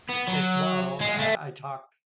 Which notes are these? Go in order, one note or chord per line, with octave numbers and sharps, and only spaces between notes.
B3
F#3
G#3
A3